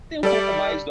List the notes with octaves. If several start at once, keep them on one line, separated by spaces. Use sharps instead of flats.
G3 A4 D5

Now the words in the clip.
ter um pouco mais do